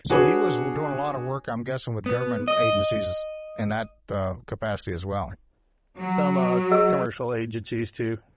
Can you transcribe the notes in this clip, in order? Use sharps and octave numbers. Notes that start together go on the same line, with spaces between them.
D4 F#4 G#4 B4 C#5
B3
D#5
F#3
G#4 D#5 E6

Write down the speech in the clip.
So he was doing a lot of work, I'm guessing, with government agencies in that uh, capacity as well. Some uh, commercial agencies too,